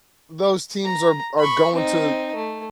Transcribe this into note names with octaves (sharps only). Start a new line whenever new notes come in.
A#5
B5 C#6
C4 D#4
A3